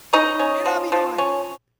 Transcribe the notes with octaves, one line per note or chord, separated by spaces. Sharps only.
C#4 D#4 D#5
C#4
F3
F3
C#4